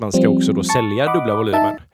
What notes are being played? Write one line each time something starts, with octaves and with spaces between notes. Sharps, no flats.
F3 G3 C4
A5 C#6
D#5 F#5 B5 D6
D#4 E5 A5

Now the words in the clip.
man ska också då sälja dubbla volymen.